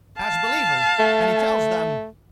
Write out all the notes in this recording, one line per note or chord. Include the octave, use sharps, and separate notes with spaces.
F5 A5
A3